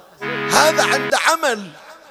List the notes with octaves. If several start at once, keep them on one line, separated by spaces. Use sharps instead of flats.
C#3 G#3 B3 E4 G#4
B4
G#4